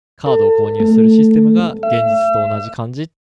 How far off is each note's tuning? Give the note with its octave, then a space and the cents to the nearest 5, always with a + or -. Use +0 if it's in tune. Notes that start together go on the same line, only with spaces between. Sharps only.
A4 +35
A3 +10
E5 +40